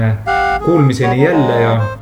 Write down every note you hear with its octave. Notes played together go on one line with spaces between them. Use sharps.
G4 F5 F#5
G#4
G3 B3 C#5
F#3
F#3 G#3
C5